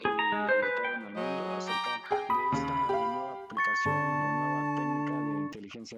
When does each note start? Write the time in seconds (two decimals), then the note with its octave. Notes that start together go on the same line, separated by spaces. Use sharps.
0.05 G#4
0.19 A#5
0.32 G#3
0.49 C5
0.63 B4
0.84 G5
1.16 F#3 G#4 D#5
1.67 G5 A#5 D6
2.11 G#4 G5
2.30 B5 D#6
2.52 D#2 C#3
2.89 G4 F5
3.57 C#6 A6 C#7
3.86 D3 A5